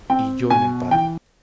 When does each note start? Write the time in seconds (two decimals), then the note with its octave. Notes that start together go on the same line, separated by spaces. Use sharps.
0.10 C4 G5
0.50 B2 G#5
0.91 E3 G5